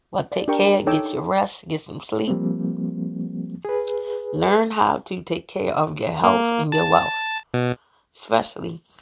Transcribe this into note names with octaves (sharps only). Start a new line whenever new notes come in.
D5
D4 G4 A#4 G5 C#6
D#4 A4 C#5 G5 D6 E6
F3 G3 A#3 C4
G#4 B4
A#3
A5
B2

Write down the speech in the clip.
But take care, get your rest, get some sleep. Learn how to take care of your health and your wealth, especially